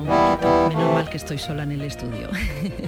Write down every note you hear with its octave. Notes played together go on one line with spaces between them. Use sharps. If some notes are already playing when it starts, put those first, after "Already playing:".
E3 G3 B3 E4
E3 G3 B3 E4
C3 E3 A3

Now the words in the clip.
un poquito. Menos mal que estoy sola en el estudio.